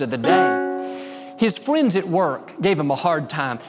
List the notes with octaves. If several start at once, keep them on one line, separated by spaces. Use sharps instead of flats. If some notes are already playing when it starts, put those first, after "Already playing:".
C#4 F#4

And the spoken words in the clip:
of the day. His friends at work gave him a hard time.